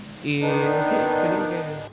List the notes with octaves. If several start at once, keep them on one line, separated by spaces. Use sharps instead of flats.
D#3 B3 D4 D#4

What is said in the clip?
Y sí, yo creo que,